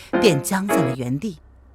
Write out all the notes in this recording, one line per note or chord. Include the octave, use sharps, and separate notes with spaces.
F3 G#3 C4 F4 C5
E3 A#3 C#4 E4 G#4